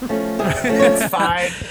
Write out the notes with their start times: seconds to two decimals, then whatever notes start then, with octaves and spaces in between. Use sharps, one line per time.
0.09 F3 A3 C#4
0.39 C3 G#4
0.69 F3 A3 C#4
0.79 C#5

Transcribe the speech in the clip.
It's fine.